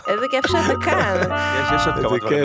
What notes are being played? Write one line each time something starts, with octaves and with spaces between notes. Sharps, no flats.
D#6 E6
F#2 A#3 F#4 A#5
D4 E5
F1 A#1 F2 F5 G#5 D#6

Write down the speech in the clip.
איזה כיף שאתה כאן. יש, יש עוד כמה דברים.